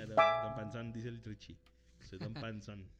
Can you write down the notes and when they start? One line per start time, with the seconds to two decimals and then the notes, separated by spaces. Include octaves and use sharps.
0.17 E5 G#5 D6